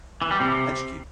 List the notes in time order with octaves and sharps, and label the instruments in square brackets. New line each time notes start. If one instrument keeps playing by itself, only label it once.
[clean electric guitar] E3
G3
C3